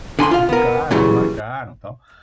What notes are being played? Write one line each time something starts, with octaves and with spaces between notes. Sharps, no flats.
D3 G#5 B5 C6
F4 F5
B3 A#4
A#2 C#3 E3 F#3 G3